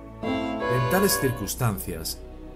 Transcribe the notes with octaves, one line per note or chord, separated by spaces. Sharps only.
A3 C4 E4 F5
G2 F4 B4 C#5